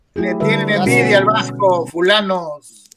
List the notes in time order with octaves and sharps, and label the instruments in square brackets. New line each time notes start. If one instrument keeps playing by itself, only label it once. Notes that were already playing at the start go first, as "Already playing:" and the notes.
[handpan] F#3 A3 E4 G4 G#4
D3 G3 A4 B4 E5
B2 C#4 F#4